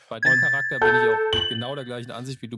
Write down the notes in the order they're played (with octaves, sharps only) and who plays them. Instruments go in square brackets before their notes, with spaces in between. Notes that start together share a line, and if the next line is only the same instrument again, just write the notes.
[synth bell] G#6 A6
[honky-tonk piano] A4 G6
F#7